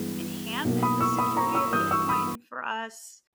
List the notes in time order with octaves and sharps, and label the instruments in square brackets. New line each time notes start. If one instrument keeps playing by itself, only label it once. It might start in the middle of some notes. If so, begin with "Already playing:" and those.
Already playing: [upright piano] G2 E3 G#3 B3
B1 B2 A#3
B5 D#6
C#6 E6
B5 D#6
A#5 C#6
C#6 E6
G2 E3 G3 D#6 G6
C#6 E6
B5 D#6